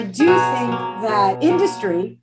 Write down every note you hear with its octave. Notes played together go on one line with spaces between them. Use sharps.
G#4
B2 F#3 F#4
F#3 A#3
B2
F#3 A#3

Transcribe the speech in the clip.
do think that industry